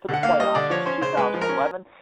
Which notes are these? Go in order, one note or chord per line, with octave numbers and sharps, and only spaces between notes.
D3 F#5
A#3 F5
G3 D#5
D3 D5
F3 C#5
C#4 C5
C#3 C5
G#3 B4
F3
A#4
C#4